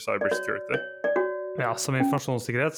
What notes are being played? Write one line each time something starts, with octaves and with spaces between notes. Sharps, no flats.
D5
F#4 C#5
C#5
D5
F#4 C#5
C#5
C#4